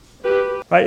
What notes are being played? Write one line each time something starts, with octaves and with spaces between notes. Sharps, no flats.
G4 B4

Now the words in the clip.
Right?